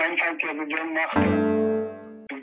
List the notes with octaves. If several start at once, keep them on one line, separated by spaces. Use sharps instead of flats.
G2 A3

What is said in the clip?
Anfang der Saison machte. Und